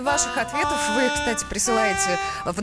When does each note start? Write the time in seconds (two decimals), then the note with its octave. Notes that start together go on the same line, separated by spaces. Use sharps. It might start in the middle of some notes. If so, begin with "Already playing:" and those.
0.06 B3 F4
0.54 D4
1.67 G4